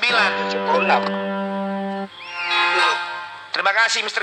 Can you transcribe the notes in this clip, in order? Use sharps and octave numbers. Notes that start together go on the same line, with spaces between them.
G3 B4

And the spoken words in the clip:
76 Terima kasih Mr.